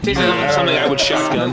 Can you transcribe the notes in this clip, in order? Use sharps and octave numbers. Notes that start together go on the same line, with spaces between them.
C#3 F3
C3 D#3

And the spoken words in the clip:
tastes like something I would shotgun.